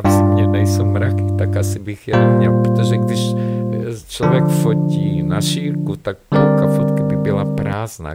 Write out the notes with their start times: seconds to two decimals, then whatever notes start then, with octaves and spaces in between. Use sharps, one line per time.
0.05 G2 G3 D4 F4 D5
2.13 A#2 G3 A#3 F4 C5
4.23 D3 F3 D4
6.32 D3 G3 C4 A#4 D5